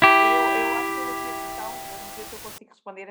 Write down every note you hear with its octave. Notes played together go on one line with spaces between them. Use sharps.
E4 G4